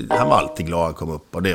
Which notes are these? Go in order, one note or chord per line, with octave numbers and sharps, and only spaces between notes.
D#3 D#4 B4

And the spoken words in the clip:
han var alltid glad att han kom upp och det